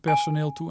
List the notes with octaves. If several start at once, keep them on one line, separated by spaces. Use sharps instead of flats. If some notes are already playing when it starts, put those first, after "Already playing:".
G#5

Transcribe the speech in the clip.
personeel toe.